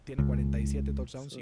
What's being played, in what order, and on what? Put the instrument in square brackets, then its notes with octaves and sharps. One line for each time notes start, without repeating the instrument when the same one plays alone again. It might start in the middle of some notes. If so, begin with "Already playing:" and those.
[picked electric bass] C#2